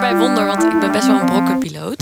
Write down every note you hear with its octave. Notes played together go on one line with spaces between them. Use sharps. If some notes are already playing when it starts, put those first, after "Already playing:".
Already playing: G3
F4
E4
D4
A3 E4
E4
D4
G3
C4
F3 C4
B3
C4